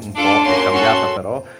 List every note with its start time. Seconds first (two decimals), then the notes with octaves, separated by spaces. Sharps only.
0.16 D4 F4 A4 D6
0.44 A#3 C#4 F#4 C6
0.73 C#4 F#4 A4 C6